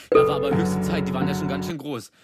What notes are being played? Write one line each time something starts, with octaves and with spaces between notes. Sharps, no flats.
B4
F#1 A4
F#2 D3 F#3
F#1
F#2 D3 F#3